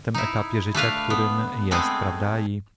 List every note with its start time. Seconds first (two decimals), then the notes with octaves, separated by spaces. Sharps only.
0.14 D#4 E4
0.75 A3 D4 B4 F5
1.10 B3
1.71 G#3 A3 B3 C4 G#4